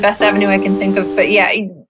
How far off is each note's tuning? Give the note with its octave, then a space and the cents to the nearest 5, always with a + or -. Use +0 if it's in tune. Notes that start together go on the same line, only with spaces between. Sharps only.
D4 +45 G4 +0 B4 +0